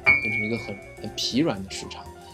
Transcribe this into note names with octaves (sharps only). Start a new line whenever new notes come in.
C#7 D7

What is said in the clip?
变成一个很很疲软的市场，